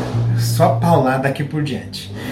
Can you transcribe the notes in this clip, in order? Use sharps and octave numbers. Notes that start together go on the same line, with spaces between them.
A#2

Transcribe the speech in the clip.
só paulada daqui por diante.